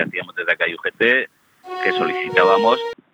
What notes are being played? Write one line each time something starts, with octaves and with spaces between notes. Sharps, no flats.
F#4
A#4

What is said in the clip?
hacíamos desde acá UGT, que solicitábamos